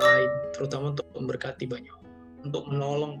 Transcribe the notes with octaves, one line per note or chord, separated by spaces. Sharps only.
D5 D6 E6 A#6